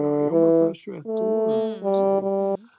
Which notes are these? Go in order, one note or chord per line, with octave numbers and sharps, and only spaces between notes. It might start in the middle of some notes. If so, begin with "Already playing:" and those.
Already playing: D3
E3
A3
G3
G3